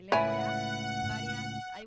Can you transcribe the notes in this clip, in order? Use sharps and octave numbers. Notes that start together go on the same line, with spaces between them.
C#2 A2 E4 B4 C#5 F#5 G#5